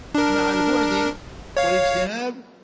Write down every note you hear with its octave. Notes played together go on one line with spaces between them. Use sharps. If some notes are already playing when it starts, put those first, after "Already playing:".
D4 A#4
C#5 F5